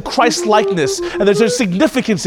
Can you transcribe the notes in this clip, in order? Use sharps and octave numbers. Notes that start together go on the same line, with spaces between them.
D#4
F4
G4
G4
F4
F4
G4
G#4
B4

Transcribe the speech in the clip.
Christ likeness. And there's a significance